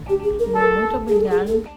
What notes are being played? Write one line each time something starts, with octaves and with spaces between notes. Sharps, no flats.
G4
G#4
A#4
A4
G#4
A4
G#4
A4